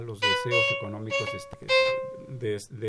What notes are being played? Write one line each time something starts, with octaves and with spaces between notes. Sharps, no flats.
B4
C#5
C#5
C5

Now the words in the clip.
los deseos económicos de, este, de